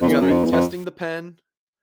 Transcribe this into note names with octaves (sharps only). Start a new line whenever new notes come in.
F2
E2
F#2
F2
E2
F2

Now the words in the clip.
You got like- me testing the pen,